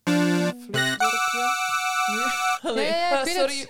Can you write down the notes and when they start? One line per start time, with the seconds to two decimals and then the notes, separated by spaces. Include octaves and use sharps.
0.07 F3 D4
0.74 C3 F#6 A#6
1.00 F#5 D6 E6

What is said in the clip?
flutdorpje. Nu? Allee, ja, sorry het.